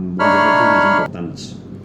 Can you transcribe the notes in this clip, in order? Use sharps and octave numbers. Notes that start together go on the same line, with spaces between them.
A3 D4 D#4 C#5 B5 F6